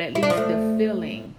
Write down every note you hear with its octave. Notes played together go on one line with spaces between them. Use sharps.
E4
D4
F3
A3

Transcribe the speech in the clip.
at least the feeling,